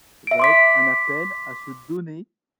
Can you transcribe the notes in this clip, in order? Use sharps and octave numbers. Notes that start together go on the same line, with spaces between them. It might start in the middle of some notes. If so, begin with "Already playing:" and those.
E5 D7
C6 D6 B6